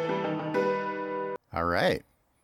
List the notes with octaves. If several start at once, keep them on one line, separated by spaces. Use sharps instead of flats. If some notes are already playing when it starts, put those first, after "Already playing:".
Already playing: E3 A4
G3
D#3
D#3
G3 B4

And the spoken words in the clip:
All right.